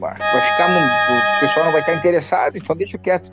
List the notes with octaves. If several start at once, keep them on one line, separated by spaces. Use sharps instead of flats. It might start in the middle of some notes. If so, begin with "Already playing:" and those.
D#5 G#5